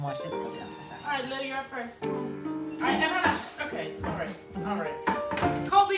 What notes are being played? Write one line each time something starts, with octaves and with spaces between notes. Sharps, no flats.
D5
C5
D#2 D#3 G3 A#4
D2 D3 G3 A4
D#4
D#4
F4
D#2 D#3 G3
G4
A#4
D5
D2 D3 F3 F5